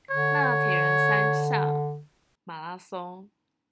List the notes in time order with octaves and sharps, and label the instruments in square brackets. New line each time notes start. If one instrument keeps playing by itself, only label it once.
[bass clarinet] D3 [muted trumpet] C#5